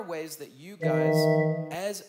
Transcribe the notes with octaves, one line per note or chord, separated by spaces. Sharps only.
D#3 E3 E5